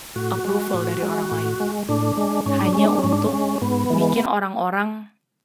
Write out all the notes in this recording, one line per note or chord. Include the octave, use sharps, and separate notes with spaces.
A2 F#4
G#3
A2
G#3
A2
G#3
A2 D4
G#3
G#2 C#4
D4
G#3 C#4
D4
G#2 C#4
D4
C#4
G#3
G#2 B3
E3 G#3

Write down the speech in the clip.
approval dari orang lain. Hanya untuk bikin orang-orang